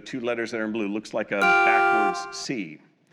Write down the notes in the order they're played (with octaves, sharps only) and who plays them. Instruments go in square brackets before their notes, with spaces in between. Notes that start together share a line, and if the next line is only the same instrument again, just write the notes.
[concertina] F4 G4 [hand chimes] F6 D7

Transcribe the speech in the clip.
two letters that are in blue, looks like a backwards C.